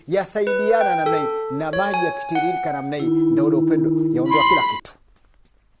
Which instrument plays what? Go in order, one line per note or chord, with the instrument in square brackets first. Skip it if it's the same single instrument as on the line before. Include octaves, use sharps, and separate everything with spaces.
[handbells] B4
G5
A4
C#5
G#5
F#5
[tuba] D#3 [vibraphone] E4
[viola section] B5 [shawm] C6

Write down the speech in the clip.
Yasaidiana namna hii. Na maji yakitiririka namna hii ndo ule upendo. Yaondoa kila kitu.